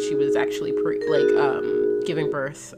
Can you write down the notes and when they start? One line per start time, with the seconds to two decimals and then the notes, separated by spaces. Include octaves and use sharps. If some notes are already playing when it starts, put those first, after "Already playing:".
Already playing: B3 D#4 F#4 G#4
1.01 A#4
1.07 G#4
1.15 B3 D#4 F#4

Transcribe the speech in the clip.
she was actually pre like um giving birth